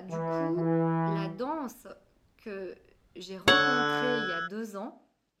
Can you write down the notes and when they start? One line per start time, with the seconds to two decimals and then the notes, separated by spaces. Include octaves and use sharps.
0.10 E3
0.56 E3
3.48 D3 C#5 F#5 E6 F#6 G#6